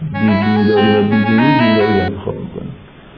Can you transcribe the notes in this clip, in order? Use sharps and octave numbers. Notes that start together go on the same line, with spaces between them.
C#4
E4
F#4
G#4
C4
C#4
C#4
D#4
E4
F#4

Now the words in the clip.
دینداری و بیدینی دینداری رو انتخاب می‌کنن.